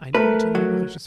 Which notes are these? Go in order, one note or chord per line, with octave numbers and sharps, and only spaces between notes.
A3 A#4 B4
F#3